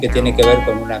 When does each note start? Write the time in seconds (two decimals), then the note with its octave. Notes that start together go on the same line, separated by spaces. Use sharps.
0.09 A#1
0.43 C#4 G#5